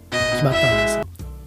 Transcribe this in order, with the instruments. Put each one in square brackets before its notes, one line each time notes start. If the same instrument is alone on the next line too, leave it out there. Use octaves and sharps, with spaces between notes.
[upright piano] B2 [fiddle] D#5
[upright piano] B2
[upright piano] E4 [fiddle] E5
[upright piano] G#3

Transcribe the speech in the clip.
決まったんですよ。